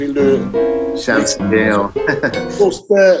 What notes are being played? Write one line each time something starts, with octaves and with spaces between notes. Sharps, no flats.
G2 C3 F3 G3 B3 D4
C4 C#4 E4 F4 A#4
G#4 C5 C#5 D#5
G2 F#3 D#4 E4 F#4
G#4 A4 C5 E5 A5
F2 D#3 B3 A4 F#5